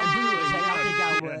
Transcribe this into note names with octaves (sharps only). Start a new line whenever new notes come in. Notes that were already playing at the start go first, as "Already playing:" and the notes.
Already playing: G4
G#4